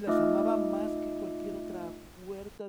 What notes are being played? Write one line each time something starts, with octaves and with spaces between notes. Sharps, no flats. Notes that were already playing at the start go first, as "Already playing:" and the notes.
A3 D#4 F4 D#5 E5 D6